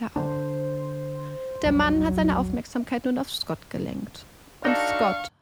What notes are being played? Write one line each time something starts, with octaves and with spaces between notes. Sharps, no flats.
D3 D4 C5
A#1 E2 F#3 G3
D4 D#4 F#4 A4 F5 C#6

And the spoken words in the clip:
er auf. Der Mann hat seine Aufmerksamkeit nun auf Scott gelenkt. Und Scott